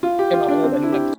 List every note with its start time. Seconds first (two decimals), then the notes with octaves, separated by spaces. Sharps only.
0.03 F4
0.19 G4
0.34 F4
0.48 D4
0.63 C4
0.73 D4
0.83 E4
0.92 G4